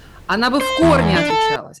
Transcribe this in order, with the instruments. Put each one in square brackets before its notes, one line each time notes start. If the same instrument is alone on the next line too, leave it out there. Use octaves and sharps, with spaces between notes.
[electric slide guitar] C5
E2
D4
A4